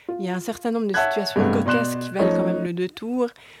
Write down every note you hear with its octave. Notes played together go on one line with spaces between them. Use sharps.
F4
C#5 E5 F#5 A5 F#6 G#6
G2 C3 G#3 A3 B3
B2 D5 C6 F#6 E7
F3 A3 C#4 D#4 C#5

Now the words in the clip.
il y a un certain nombre de situations cocasses qui valent quand même le détour.